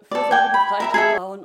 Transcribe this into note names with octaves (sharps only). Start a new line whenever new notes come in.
A4 D5
G5 G#5
B5
A#4 E5 A#5
G#4 A4 E5